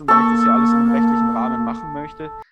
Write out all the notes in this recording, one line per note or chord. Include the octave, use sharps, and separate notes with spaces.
A#3 A4 C#6